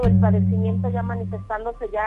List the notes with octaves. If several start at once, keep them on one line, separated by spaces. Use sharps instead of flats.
G2 F#3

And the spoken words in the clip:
o el padecimiento ya manifestándose ya